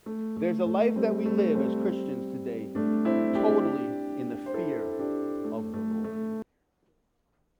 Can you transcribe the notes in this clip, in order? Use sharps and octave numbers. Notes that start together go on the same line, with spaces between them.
A3
A3
A3
G3 C4
A3
G3 C4
A3 D4
C4 E4
D4 G4
C5
E4 A4
D4 G4
A3
A3
A3